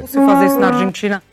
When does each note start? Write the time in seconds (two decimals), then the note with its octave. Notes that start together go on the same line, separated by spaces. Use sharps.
0.15 C#4
0.55 B3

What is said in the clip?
Você fazer isso na Argentina?